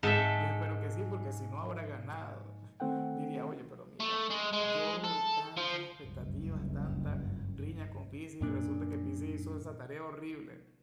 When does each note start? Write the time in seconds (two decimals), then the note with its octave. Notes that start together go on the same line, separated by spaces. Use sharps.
0.03 G#2 A4 E5
2.80 D#3 A3 C4 A4 F#5 G5
4.00 A3
4.30 G#3
4.53 G#3
5.04 A4
5.57 F3
6.01 F#1 C#2 G2
8.41 F#2 A#2 D4